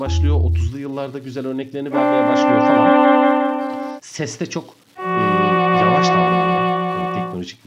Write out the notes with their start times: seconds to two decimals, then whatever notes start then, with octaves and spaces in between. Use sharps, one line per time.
0.06 E2
1.93 C4 D4
5.02 F3 F#4 D5